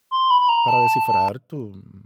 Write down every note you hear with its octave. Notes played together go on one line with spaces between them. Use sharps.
C6
B5
B5
A#5
A5
A5